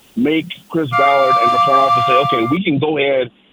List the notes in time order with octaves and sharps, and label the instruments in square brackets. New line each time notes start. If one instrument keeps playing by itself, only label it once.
[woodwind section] F5 D6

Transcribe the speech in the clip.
make Chris Ballard and the front office say, okay, we can go ahead